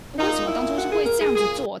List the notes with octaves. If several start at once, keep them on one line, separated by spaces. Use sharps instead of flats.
A#2 D#4
E4
F#4
G#4
A#4
G#4
A#2 G#4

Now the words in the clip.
为什么当初是会这样子做？